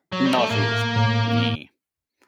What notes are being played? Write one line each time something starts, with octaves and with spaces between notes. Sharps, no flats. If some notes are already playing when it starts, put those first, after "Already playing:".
F#3
G3
A3
A2 A#3
A2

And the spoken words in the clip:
No siis, niin.